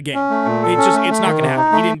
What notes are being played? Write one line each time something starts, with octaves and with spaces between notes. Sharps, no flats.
C#4
A3
A#2
A4
C#4
A3
A3
D#3
C3
D#4
A3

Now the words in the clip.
game. It's just it's not going to happen. He didn't